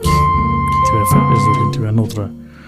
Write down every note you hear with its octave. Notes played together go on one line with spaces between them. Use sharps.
D2 C6
C#2 A#3
C#3 G3 B3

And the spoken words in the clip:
Quem tiver férias ou quem tiver noutra